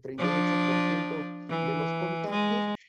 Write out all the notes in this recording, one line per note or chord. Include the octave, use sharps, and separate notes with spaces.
F3 D4
E3
G#3